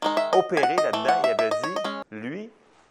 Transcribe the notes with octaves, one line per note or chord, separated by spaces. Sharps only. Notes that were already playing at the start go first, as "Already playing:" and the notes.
D#3 G#3 D#4
E5
D#5
G#5
F#5
D#5
E3 A3
F#5
E5
E5
D#5
C#5
D#5
G#3 C#4